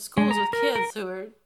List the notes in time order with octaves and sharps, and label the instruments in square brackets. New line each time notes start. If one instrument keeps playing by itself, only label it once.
[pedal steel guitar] G#3
A#5
A#4
A#4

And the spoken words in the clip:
schools with kids who are,